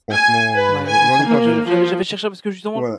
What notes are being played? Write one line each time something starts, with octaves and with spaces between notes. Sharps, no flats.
G#5
B4
G#5
A#3
F3